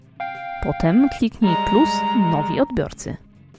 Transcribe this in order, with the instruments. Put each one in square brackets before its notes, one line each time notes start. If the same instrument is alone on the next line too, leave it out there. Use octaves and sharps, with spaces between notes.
[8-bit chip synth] F5 G5
[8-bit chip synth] G3 G#3 [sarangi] A#5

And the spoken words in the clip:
Potem kliknij plus nowi odbiorcy.